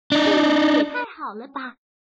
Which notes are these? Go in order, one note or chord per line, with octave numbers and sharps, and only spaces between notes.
D4 D#4